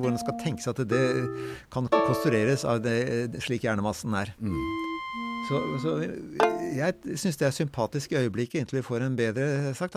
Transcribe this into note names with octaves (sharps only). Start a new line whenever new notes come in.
A#3
B2 E4 G4 D#6 E6 A6
E4 A4 C#5 D5
E4 C6
A#3
B3
A3 F4